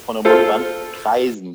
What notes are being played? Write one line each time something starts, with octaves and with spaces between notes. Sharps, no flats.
F4 A4 C5